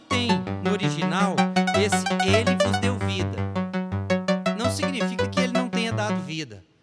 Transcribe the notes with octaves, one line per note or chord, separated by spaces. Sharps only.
G2 C#6
F#3 A5
G2
F#3
D3
F#3
F#3
F#3 G5
F#3 F#5
F#5
G2 E5
F#3 F#5
G5
F#3
F#5
G2
E5
F#3 C#5
D5
G2
F#5
G2
G2
G2
G2
F#3
F#3
G2
F#3 C#5
F#3 D5
F#3 E5
G2 E5
F#3 D5
F#3 C#5
G2 B4
F#3 D5
F#3 E5
F#3
A2
F#3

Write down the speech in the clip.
tem no original esse Ele vos deu vida. Não significa que ele não tenha dado vida.